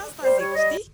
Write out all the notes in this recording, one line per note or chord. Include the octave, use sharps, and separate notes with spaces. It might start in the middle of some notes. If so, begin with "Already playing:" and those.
G3 C5
G3 C#5
G3 D#5